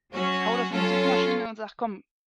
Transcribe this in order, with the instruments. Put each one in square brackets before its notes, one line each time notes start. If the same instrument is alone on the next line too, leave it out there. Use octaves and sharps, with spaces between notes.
[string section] F#3 C#4 F#4
F#3 C#4 F4 A4